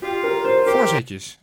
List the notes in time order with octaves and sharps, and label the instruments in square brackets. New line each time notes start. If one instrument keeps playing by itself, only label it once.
[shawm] F4 [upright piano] G4
[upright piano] A#4
C5
[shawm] G4 [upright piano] A#4